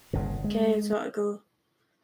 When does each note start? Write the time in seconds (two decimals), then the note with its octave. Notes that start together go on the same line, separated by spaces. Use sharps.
0.13 G1 A#2 C#3
0.44 G#3